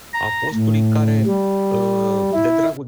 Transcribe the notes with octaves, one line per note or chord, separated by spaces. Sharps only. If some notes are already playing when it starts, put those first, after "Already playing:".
A#5
A2
G3
E4